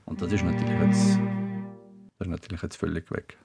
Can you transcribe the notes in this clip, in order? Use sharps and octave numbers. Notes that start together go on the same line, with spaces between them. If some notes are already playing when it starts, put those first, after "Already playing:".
A#2 G3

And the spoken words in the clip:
Und das ist natürlich jetzt, das ist natürlich jetzt völlig weg.